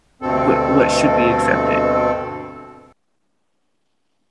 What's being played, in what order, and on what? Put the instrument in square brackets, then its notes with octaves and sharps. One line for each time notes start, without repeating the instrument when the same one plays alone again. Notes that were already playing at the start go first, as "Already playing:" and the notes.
[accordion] D2 G2 B2 C4 A4